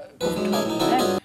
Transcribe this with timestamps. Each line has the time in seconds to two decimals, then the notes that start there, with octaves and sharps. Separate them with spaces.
0.21 D#2 F3 B4
0.36 F#2 G#3
0.53 A3 C#4 D#4 G#4 A#4
0.65 A2 D#4
0.80 D3 C4 D#4 E4 F#4 A4
0.99 G2 C#4 F4 F#4 G#4 D#5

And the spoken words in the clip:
komfortable med.